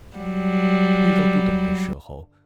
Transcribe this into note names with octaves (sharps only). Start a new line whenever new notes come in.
F#3 G3